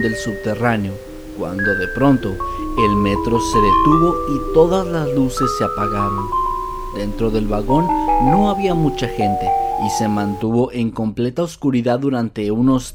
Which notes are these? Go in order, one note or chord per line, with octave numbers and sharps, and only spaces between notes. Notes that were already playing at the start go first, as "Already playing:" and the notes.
Already playing: G4 A#6
D5
G4
B4
G4
C5
D#4
D#4
C5
G#6
A4 G6
A4
A4
F4
C#5 C#6
D#4
G#4 C6
G#4
E4 B5
E4 B5
G4 C6
C6
E4 C#6
G4 D6
B4
D#4
G4
B4
D5
B4
B4
E6
G#4 D#6
B4 E6
F4 D#6
F4 C#6
F#4 B5
C6
F#4
B5
F#4
F#4
C5
D4
D4
G4
D5 A#5
D#4 A5
B4 G#5
B4 G5
F#4
F#4
F#4
A#4
D5 F#5
A#4
G5
F4
G#5
F4 A5
F#4 G#5
A4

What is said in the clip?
del subterráneo, cuando de pronto el metro se detuvo y todas las luces se apagaron. Dentro del vagón no había mucha gente y se mantuvo en completa oscuridad durante unos